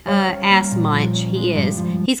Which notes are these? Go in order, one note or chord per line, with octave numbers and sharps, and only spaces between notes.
G3 C#5 F5
C#4
A#3
A#2
F3
C#4
G#3
G2
F3